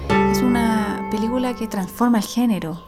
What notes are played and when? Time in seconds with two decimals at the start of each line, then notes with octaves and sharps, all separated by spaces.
0.10 G3 A4